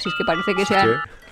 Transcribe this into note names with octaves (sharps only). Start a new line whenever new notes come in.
D#6 F6 E7 F#7
D6 B6
G#5 F7
E6 F#6 A6 G7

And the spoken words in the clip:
Si es que parece que sean...